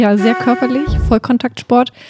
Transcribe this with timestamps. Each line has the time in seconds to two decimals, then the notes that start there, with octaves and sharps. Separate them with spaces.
0.18 F#4
0.87 G#1 D2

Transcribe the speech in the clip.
ja, sehr körperlich, Vollkontaktsport